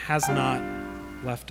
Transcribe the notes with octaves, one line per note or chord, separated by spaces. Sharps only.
G5
G2 G3 D4 F4 F5